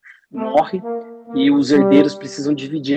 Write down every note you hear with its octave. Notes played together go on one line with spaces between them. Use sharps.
A3
A#3
A#3
G3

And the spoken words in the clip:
morre e os herdeiros precisam dividir